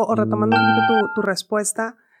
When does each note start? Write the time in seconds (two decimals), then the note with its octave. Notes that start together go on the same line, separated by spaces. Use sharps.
0.13 A2
0.52 G5 A5 F6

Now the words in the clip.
o retomando un poquito tu, tu respuesta,